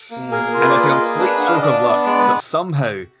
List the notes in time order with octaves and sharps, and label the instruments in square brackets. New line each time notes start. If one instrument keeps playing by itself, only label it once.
[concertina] A#3
G#4 A#4
F4
B4
D5
A#3 B4
D#5
G#4
D4 B4
D4 F#5
F5
D#5
D4 D5
B3
G#3 D5
B4